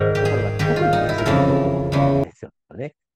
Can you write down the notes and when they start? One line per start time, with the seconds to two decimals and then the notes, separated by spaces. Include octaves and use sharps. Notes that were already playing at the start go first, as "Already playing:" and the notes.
Already playing: G#2 D#3 A#4 C5
0.15 G4
0.25 G#4
0.59 G#2 D#3 G4
0.76 F4
0.93 D#4
1.09 E4
1.18 A#4
1.26 F2 C#3 E3 A4
1.92 E2 C#3 E3